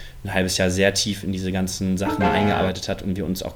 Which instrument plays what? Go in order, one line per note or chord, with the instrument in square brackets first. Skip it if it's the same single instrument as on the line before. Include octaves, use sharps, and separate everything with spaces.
[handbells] D4 D#4 A4
[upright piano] D#2 G#3 [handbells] C5 F5 A5
[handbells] E5 G#5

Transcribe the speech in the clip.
ein halbes Jahr sehr tief in diese ganzen Sachen eingearbeitet hat und wir uns auch